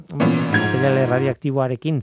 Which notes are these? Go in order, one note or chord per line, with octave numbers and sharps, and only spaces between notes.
A#2 E3 B3 C#4
G#2 F3 G#6 F7